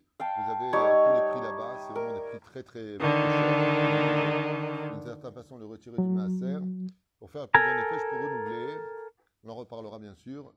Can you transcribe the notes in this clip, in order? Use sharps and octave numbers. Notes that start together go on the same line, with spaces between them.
F5 G5 A5
G3 D#4 C#5 E5
A#4
D3 D#3
F#3
A4 A#4 G#5 A#5